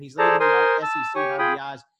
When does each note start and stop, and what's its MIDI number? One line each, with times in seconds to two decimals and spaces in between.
0.19 0.36 68
0.19 0.36 69
0.19 0.36 72
0.19 0.36 74
0.19 0.36 81
0.19 0.36 82
0.40 0.77 70
0.40 0.77 72
0.40 0.77 80
0.40 0.77 84
0.40 0.77 87
0.82 1.13 81
0.82 1.13 88
1.15 1.36 67
1.15 1.36 73
1.15 1.36 80
1.15 1.36 85
1.39 1.53 65
1.39 1.53 68
1.39 1.53 79
1.39 1.53 83
1.39 1.53 87